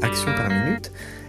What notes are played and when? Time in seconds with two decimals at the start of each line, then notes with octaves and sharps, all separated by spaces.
0.04 G3
0.27 A#3
0.50 A#3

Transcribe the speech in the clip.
action par minute.